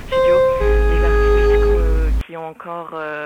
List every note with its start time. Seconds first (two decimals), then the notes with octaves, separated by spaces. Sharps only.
0.12 C5
0.61 G#1 G#4